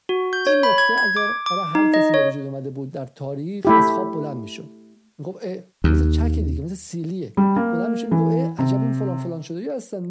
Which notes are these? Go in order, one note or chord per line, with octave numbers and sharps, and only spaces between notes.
F#4
G6
C#5
B5
G#6
G#6
D6
D6
D#4
D#5
C#5
A3 E4 G4
D#2
G3
A#3
E3
C3